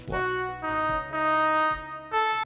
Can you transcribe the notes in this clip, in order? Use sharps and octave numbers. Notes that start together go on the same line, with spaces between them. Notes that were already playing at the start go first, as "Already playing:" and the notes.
F#4
D#4
D#4
A4